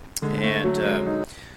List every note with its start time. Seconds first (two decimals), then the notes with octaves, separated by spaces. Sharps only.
0.22 D3 G#3
0.44 A3
0.64 F#3 A3
0.85 G#3
1.06 D#4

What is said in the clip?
and um,